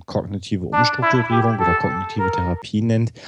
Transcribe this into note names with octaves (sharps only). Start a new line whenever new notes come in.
D4
E4
G4
A4
A#4